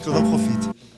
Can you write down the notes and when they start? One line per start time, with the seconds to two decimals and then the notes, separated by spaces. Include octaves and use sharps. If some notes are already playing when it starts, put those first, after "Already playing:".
Already playing: G2 E3
0.11 G2 E3 A3